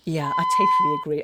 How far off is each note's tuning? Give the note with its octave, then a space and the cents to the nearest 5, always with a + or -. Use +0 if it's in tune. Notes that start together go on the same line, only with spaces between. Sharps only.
B5 +45